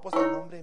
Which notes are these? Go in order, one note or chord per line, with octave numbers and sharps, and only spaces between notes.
D#4 E4 C#5